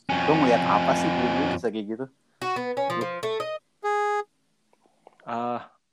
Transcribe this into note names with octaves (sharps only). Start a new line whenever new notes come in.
F2 C#4
F#4
B3
C#4
F3
F3
A3
D#5
G#4